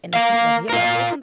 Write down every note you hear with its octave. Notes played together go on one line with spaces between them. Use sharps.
A#4 F5
F4 A#4